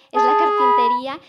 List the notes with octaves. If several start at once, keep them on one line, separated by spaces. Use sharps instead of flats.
G#4 A5
B5